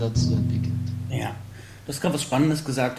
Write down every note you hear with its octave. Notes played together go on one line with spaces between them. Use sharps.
G2 B2 E3